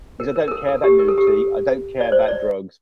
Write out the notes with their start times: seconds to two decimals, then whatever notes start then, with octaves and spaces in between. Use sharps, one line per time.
0.20 A#4
0.36 A#4
0.48 A#4
0.51 A4
0.69 A4
0.84 G4
0.99 A#4
1.08 A4
1.18 G4
1.27 A4
2.01 D5
2.12 C5
2.28 D5